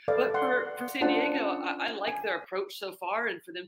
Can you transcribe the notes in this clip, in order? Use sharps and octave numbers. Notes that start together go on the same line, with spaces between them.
A4 B4 D5 F5
F#5 C6
C#4 D4 F4 C5 F#5 A5
G#5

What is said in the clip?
but for, for San Diego, I, I, like their approach so far, and for them